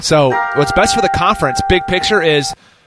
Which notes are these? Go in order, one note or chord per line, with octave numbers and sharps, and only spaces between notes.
G4 A#4 F5